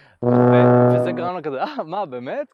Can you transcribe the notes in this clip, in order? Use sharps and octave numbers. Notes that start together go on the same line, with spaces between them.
B2